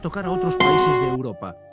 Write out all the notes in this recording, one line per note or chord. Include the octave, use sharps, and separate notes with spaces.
F#4
F#4 C6